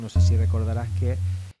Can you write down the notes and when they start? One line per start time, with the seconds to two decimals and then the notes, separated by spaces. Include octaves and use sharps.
0.16 F2
0.77 A2
0.90 F#2
1.04 F2
1.19 F#2